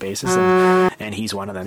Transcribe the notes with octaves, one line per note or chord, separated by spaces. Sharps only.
F#3